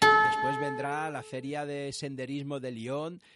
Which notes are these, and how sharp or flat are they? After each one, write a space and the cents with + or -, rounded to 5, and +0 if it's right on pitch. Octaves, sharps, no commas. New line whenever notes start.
A4 -30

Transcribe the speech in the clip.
Después vendrá la Feria de Senderismo de Lyon,